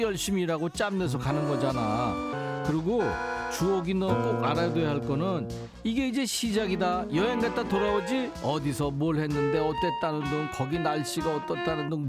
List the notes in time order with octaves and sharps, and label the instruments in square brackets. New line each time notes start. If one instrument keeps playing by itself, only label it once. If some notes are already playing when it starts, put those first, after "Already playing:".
[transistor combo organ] B2
D4 E4 F#4 C#5 D5
B3 D4 D6
C#3 A4 C5 F#5
[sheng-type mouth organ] B3 F4 [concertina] A#4 B4 G#5
[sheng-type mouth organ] C#4 E4
[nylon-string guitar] A#2 B3
[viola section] G#3 A#3
F#3 B3 D4
A#4 C5 G#5
E4
[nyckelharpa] A4
A#5
F#4
F4
D#4
F4